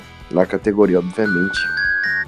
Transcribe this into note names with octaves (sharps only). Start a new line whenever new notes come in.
F#6
G6
G#6
A#6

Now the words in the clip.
na categoria, obviamente.